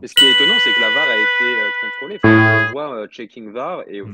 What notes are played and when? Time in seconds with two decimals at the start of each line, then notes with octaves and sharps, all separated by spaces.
0.17 B4 F#7
2.24 A2 G#4